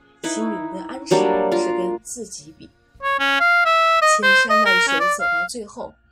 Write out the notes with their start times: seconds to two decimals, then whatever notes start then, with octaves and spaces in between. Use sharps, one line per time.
0.24 D#4 E4 B4
1.11 F#3 G3 A#3 D4
1.52 F4 A#4
3.03 C#5
3.19 C#4
3.40 F5
3.66 E5
4.02 D#5
4.23 C5
4.50 D#5
4.65 A#4
4.88 C#4
5.00 D5
5.20 F5